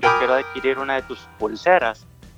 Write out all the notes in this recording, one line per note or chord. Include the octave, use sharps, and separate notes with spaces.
A#4 G5 G#5 B5 D6 D#6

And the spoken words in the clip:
yo quiero adquirir una de tus pulseras,